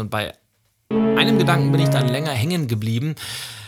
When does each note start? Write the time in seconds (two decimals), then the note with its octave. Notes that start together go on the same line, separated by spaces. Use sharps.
0.91 C#3 A3 A4
1.80 D#5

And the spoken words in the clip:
Und bei einem Gedanken bin ich dann länger hängen geblieben.